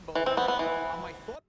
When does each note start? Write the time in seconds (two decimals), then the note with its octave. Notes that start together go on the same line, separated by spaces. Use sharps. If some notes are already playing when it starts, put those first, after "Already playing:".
0.15 E3
0.26 C4
0.37 B3
0.48 B3
0.59 E3